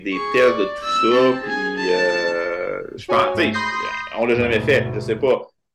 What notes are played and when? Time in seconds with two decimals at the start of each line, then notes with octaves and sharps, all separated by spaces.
0.14 G#4 C#6
0.46 D5
0.84 E6
1.12 C4 A5
1.43 G#4 G#5
1.78 A5
3.08 F#4 C#5 G#5
3.34 G#2 A3
3.53 B5 C6 D#6 G6 A#6 C7
4.33 D2 G#2 B2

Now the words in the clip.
des tests de tout ça, puis euh, je pense, tu sais, on l'a jamais fait, je sais pas.